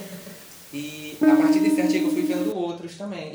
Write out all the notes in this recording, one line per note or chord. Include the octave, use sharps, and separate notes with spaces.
D4 D#4